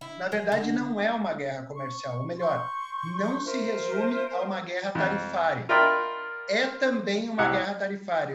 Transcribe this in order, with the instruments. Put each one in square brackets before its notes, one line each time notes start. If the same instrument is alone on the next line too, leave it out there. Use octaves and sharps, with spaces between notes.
[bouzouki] E4
G#3
D3
[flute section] C#6
C6 C#6 G6
F4 A#4 C5 E5
[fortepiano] F2
F4 A#4 D5 E5 G5 B5
C2 G4 F#5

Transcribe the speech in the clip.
na verdade não é uma guerra comercial, ou melhor, não se resume a uma guerra tarifária. É também uma guerra tarifária.